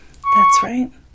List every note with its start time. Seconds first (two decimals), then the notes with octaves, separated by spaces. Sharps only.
0.25 C#6